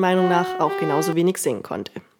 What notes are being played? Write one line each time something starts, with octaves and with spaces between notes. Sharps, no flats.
F#4
G4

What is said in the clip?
Meinung nach auch genauso wenig singen konnte.